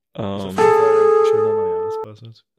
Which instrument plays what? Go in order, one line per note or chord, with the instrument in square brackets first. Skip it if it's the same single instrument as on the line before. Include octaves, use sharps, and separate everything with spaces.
[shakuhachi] G#4 [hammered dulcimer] A4